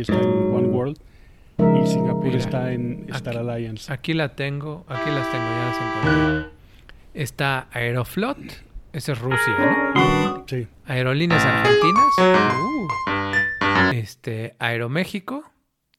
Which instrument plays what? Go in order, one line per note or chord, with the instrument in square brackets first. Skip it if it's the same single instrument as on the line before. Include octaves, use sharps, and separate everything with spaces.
[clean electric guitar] G#2 F#3
[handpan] C#3 F3 G#3 D#4 A#4 E5
[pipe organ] E4 G4
[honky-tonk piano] D#2 F#6 [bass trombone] D#3
[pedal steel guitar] G#4 A#4
[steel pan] C#4 D4
[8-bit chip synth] D#3 G3 D#6 [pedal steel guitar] D4 B4 C6 [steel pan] F#4
[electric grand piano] A1
G#4
D6
C#6
F#3
G#2
C6
C6
G2
A6
G2
F#2